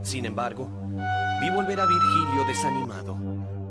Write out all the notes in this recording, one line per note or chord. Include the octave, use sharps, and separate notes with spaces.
F#5
E6
A#4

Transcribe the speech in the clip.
Sin embargo, vi volver a Virgilio desanimado.